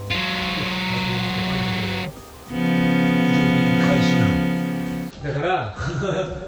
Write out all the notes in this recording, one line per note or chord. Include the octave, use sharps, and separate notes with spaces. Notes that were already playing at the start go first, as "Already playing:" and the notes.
F#3 F4
C#3 F3 B3